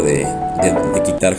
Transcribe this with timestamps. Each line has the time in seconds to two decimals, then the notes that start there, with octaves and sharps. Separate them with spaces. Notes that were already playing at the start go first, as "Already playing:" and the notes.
Already playing: E2 D3 F#3 A3 E4 B4
0.24 F#5
0.42 F#5
0.58 F#2 D3 B3 D4 E5
0.76 B4
0.94 D5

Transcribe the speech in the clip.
de, quitar